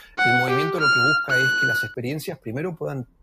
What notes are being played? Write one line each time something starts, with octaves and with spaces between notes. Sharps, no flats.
F#5
G4
F6
F#6